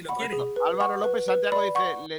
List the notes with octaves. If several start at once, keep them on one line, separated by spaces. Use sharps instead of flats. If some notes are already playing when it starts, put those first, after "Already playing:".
F#5 B5
G#4
B4
F#5 C#6
B4
B4
D5 B5
F#5 C#6